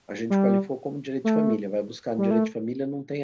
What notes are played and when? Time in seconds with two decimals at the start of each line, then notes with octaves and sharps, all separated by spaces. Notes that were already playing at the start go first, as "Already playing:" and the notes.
0.30 G3
1.24 A3
2.18 G3
2.31 A3